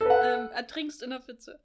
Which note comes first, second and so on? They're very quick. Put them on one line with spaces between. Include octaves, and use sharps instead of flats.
A4 B4 F#5